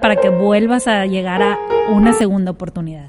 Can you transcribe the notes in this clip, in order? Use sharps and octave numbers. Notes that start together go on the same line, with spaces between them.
C5
C#5
A#4 C5
G#4 A#4
G#4 A#4
G4 A4